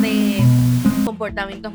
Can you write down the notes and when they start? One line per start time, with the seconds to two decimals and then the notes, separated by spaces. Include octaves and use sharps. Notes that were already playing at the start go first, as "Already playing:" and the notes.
Already playing: G#3 C4
0.39 B2
0.85 G#3 C4